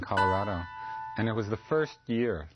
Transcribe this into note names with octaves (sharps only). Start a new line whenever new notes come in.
A5 B5 F#6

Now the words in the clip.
Colorado. And it was the first year